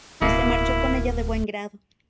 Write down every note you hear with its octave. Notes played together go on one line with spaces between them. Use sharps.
D1 B2 A#3 E4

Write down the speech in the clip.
y se marchó con ella de buen grado.